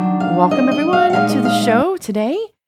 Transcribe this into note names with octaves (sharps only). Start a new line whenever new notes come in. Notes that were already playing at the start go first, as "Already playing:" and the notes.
Already playing: D#3 F#3 D4
F5
D#5
D#5
F5
F#5
A#2 G#3 D#4 F5
D#5
F5
F5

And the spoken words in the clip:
Welcome, everyone, to the show today.